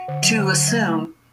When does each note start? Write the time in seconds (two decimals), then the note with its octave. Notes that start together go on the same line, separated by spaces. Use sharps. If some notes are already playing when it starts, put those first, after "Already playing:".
Already playing: F#4
0.08 D3
0.23 F#3
0.38 D3
0.54 D3
0.68 F#3
0.83 A3